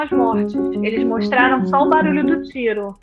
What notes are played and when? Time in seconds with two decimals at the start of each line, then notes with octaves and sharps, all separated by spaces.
0.11 C#4 F#4
0.33 G#3
0.54 C#4 F#4
0.75 G#3
0.96 C#4 F#4
1.17 G#3
1.38 C#4 F#4
1.59 F#3
1.80 C#4 F#4
2.01 F#3
2.22 C#4 F#4